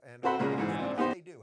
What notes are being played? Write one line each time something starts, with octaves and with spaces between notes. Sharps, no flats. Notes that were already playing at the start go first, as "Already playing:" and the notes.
C4 F#4 A4 C5 F#5 B5
A#2 C#3 G#3 A#3
G#2 E3 G#4
C4 D4
B3 D#4 G4 C5